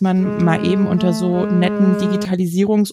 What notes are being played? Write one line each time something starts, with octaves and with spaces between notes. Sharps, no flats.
G#3
A3
G#3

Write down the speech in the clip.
man mal eben unter so netten Digitalisierungs-